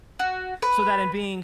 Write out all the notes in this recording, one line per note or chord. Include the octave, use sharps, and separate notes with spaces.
F#4
B4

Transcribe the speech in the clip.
So that in being